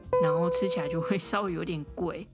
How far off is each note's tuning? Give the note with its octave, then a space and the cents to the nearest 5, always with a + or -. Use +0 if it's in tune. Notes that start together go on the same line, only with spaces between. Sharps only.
B4 +30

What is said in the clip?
然后吃起来就会稍微有点贵。